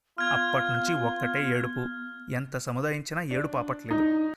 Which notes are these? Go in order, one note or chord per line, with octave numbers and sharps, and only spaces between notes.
B3 F4 F6 G#6
D4
D#4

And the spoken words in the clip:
అప్పటి నుంచి ఒక్కటే ఏడుపు ఎంత సముదాయించినా ఏడుపు ఆపట్లేదు.